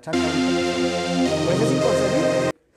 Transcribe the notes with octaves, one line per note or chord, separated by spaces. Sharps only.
F2 F3 C4 F5
F2 C3 D#3 D#5
C5